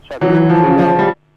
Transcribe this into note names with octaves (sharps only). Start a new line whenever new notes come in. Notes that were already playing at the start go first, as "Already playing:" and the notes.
E3 F#3
F3
C#3
F3
G3